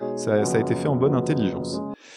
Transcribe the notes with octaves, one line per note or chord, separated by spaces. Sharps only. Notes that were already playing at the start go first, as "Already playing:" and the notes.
Already playing: B2 G#3 D#4 G#4 C#5
F#1 F#2 F3 B3 F#4
F#1 F#2 F3 B3 F#4
C#3 G#3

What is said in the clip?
Ça, a été fait en bonne intelligence.